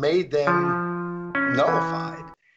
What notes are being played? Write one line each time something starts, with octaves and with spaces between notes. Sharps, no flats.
F3
C#4
E3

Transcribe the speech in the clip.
made them nullified